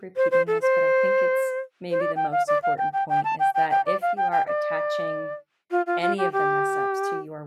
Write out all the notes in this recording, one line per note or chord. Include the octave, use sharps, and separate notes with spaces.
C5
C5
A4
C5
C5
D5
G5
F5
D5
F5
G5
G5
G5
A5
G5
G5
G5
D5
F5
G5
G5
D5
F4
F4
F4
G4
G4